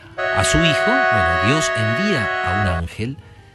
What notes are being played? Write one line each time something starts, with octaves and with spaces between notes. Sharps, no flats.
F#4 C#5 D#5 E5 F#5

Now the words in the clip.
a su hijo, bueno, Dios envía a un ángel